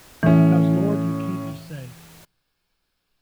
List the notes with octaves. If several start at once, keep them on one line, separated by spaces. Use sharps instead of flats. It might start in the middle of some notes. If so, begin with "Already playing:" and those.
A2 E3 C#4